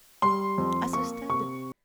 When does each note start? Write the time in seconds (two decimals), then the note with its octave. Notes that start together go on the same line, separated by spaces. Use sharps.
0.22 G3 C6
0.58 F2
0.93 A#3 C#6
1.29 C3 C#6